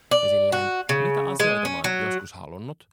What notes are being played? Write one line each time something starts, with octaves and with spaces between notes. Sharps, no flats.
D5
F#4
C#3
G#3
C#4
F#3